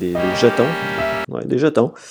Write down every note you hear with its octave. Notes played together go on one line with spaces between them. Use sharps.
G3 A#3 C#4 G4 D#5
E5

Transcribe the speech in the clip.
jetons, des, jetons